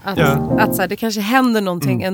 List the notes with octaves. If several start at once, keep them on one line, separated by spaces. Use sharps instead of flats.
D#2 D#3 G3
C2 A#2 F3 C4 D#4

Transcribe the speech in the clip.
att, Ja. att så här, det kanske händer någonting Mm.